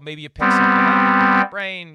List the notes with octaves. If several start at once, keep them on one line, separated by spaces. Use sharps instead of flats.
G3 B3 C4